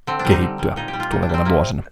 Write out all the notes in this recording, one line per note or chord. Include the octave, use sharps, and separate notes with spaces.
D3 C4
D4
G3
D#4
D3
G3
A#2 D#4
G4
G3
F4
A#2 D#4
D4
G3 C4
C3 A#3